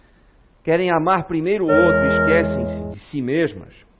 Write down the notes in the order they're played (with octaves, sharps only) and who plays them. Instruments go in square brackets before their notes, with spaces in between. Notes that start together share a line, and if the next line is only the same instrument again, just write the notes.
[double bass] E2 G#3 [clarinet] A#4 [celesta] C#5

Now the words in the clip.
querem amar primeiro o outro e esquecem-se de si mesmas,